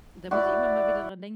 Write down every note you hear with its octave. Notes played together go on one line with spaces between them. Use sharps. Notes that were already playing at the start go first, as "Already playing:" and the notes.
E4 F#4 D5